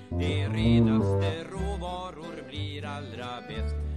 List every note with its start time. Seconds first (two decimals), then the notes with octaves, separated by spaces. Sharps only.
0.11 F2
0.28 G2
0.46 A2
0.64 A#2
0.82 A2
1.00 G2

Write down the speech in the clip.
Det renaste råvaror blir allra bäst.